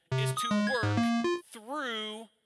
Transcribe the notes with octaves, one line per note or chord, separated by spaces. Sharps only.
C3
D#6
G#3
G#6
G#2
A#3
F4